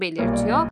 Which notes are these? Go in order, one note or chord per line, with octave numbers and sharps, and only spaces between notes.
B1 A#2 G3 A#3 C#5
D5
D#5